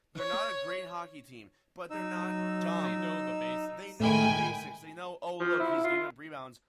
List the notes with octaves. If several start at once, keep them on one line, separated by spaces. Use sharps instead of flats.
C#5
F#3 D#4 E6
A2 D#3 G#3 A3 G5 G#5 B5
F3
E4
F4